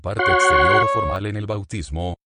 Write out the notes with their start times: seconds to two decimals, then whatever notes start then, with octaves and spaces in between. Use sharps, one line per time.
0.19 F#4 C#5 F#5 C6